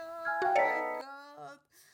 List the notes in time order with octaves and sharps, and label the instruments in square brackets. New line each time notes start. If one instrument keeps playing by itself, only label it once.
[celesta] G#5 F6 G#6
[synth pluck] F#4 [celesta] F5 G5
[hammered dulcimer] B3 D#4 A4 [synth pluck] C#5 D5 F5 [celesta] B6 C#7